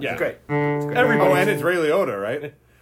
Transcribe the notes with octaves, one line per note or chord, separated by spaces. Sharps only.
D3
D3